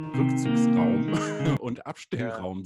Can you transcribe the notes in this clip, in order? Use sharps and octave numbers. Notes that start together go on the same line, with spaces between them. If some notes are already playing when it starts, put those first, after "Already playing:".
Already playing: D#3
C3
A#3
D#3
G#3
C#3